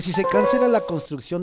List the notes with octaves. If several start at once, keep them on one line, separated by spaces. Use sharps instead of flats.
A5
C5
B4
C#5